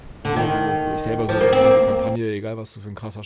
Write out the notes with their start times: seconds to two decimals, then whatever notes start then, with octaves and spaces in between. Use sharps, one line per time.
0.25 D3
0.36 D#3
1.29 F3
1.41 A#3
1.53 C4
1.64 A#3